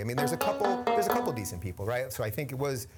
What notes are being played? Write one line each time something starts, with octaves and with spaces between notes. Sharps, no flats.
B3
C#4
B3
A#3
B3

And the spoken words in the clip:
I mean, there's a couple. There's a couple decent people, right? So I think it was.